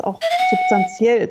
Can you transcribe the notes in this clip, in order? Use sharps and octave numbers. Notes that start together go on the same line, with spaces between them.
E5
F5
F#5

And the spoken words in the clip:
auch substanziell